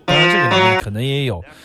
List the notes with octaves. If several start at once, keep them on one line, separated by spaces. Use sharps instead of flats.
F3
F#3